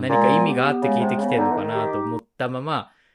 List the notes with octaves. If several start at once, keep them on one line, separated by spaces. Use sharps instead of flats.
A#2 G#3
B3
G4
B3
C#3 G#3
C3 B3
C#3 B3
C#3
D3 D#4
E3
D#3 D#4
G4
D#4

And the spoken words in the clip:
何か意味があって聞いてきてんのかなと思ったまま